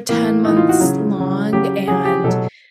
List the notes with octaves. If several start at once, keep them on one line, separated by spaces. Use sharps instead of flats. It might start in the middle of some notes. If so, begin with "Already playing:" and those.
A2 E3 A#3
A2 E3 D#4
F4
F#4
C#3 F#3
C#3 F#3
C#3 F#3 G4
C#3 F#3 G#4
G4
B2 F#3 A4